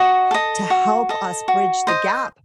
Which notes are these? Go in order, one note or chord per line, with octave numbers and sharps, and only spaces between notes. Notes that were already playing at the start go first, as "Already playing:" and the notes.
Already playing: F#4 D#5
A4 D#5
F#4
A4 D#5
F#4
C5 D#5